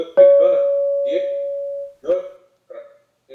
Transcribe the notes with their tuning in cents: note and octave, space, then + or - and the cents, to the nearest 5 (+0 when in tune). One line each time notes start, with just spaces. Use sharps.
C#5 +25